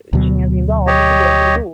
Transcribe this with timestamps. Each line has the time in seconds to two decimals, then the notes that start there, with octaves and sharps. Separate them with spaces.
0.13 D2 B2 F#3
0.87 G4 C#5 D#5